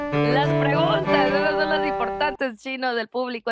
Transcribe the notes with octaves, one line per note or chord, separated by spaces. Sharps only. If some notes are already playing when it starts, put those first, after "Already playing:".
Already playing: D4
D3
D3 E4
E3 E4
G3 D4
G3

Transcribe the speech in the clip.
las preguntas, esas son las importantes, chino, del público.